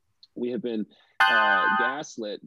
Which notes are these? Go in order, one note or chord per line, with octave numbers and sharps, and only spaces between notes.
G5 A5 C6 D#6 F#6 G6